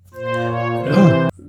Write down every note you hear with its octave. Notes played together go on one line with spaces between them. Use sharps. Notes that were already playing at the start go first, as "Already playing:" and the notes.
A#2 C5
C#5
C3 E3 C5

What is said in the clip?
Ja, ah.